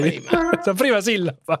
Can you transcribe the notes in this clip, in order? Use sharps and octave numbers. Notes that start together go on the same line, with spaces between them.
F4
E4
F4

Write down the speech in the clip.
prima. La prima sillaba.